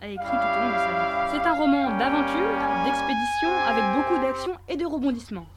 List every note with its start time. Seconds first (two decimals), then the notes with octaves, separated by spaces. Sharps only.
0.18 G3 C#4 E4 G4 F5
1.80 G3 A#3 C#4 G5
2.62 G#5
3.43 C4 G4